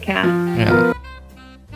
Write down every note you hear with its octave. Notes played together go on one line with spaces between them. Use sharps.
F3
B3 F4 A#4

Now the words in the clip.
cast. Yeah.